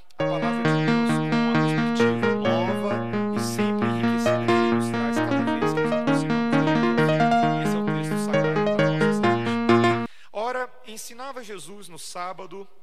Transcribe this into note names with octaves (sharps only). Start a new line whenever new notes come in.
D#3 C#5
A#3
D#3
A#3
D#3
A#3
D#3
A#3
A#2 A#4
G#3 A#4
A#2 C#5
G#3
A#2
G#3
A#2
G#3
A#2
A#3
A#2 D#5
A#3 F4
A#2
A#3
A#2 D#4
C#4
A#3
D#4
D#3 G#4
A#4
A#3
D#5
D#3 C#4
A#3
D#3 C#4
D#4
A#3
F4
D#3 A#4
D#5
A#3 F5
F5
D#3
G#3
D#3
G#3
D#3 C#5
A#4
G#3 G#4
D#5
D#3 C#5
G#3 A#4
A#2 F4
A#3
A#2 F4
F4
A#3